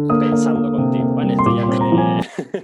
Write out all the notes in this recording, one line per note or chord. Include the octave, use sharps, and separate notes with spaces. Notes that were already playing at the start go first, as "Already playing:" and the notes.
Already playing: D3
A#3 D#6
A#3
A#3
C3
A#3
G3
C6
A#2 D6
C6
C4
A#5
F3
G#5